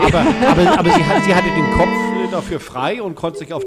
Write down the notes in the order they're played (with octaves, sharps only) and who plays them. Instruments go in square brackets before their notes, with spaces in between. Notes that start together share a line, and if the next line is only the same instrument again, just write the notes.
[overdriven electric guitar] G3 C#4 [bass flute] A3
[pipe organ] D#3 [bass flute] G3 [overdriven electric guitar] E4 [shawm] B5
[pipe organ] A#3 A4